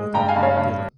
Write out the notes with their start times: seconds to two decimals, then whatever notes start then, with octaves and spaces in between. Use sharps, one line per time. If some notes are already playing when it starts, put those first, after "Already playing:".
Already playing: G#3
0.14 G2 G5 A#5
0.28 F5 G#5
0.36 G2
0.43 C#5 F5
0.57 G2